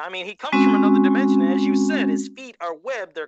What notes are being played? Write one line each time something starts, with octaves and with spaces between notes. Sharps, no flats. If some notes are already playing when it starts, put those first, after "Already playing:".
G#3 C4 C#4 F#4